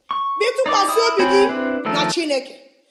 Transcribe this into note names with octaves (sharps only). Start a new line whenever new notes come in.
C#6
D#4 D5 D6
E4 D#6
C4 C#5 G5 G#5 B5
C4 D4 E4 B4
D#3 F3 A3 A4 A#4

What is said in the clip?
bitụkwasị obi gị na chineke.